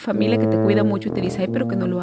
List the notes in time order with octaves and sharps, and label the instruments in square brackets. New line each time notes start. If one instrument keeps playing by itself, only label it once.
[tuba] A2
E1
A#2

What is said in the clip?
familia que te cuida mucho y te dice, ay, pero que no lo